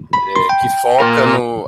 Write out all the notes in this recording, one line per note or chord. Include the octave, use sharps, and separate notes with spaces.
B5
C6
G5
A#2 A#4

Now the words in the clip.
é, que foca no.